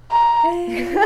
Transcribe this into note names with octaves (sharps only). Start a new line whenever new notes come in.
A#5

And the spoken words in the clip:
哎，